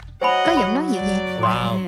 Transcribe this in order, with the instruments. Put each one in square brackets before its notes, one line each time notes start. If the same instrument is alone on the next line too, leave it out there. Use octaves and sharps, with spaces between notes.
[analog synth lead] F#3 [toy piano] C5 G#5 B5 [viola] D#5 F#5
[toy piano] B5
[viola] D5
[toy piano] C6